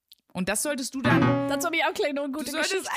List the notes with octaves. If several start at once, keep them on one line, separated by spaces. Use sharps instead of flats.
B2
E3
C#3
B2
C#4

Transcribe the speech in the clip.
Und das solltest du dann. Dazu habe ich auch gleich noch eine Du gute solltest Geschichte.